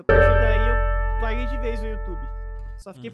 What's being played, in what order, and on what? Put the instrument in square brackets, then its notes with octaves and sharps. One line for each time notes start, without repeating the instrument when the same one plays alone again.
[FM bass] F1 [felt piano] A4 D5 G6